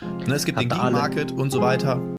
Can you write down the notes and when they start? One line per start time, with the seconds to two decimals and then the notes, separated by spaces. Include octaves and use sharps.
0.02 C3 F3 G#3 F4
0.73 F4
0.79 C3 F3 G#3 G4
1.52 G4
1.58 C3 F3 G#3 G#4